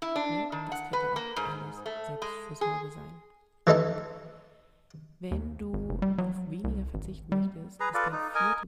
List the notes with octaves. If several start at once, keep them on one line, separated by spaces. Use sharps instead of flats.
E4
D4
D#3
F#5
B4
A#3
G#2
A3
G#3
G#4
E3 A3 D#4 A4
D#2
G#1
F1
G3
F#3
C2
G#1
G3
G#4 B4 A#5
F4 A4 B4 D5
D#4
A#4 D#5 G#5